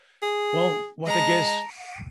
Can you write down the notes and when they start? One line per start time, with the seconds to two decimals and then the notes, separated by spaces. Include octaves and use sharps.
0.22 G#4
1.07 G#3 A5 A#5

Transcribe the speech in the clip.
well, what I guess